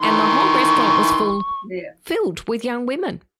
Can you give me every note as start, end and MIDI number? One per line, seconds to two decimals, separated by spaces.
0.02 1.35 51
0.02 1.35 52
0.02 1.35 84
0.02 1.60 85